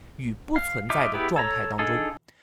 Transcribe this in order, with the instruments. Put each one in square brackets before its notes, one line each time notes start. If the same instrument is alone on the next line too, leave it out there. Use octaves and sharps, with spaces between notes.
[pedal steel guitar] F5
D#4 F4 E5 D6
B3 E4 G4 G#4 B4
A4 C#5 A#5
D4 D#4 F4 G#4 A4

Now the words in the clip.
与不存在的状态当中。